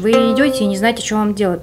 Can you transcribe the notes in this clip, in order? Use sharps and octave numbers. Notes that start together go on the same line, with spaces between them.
C4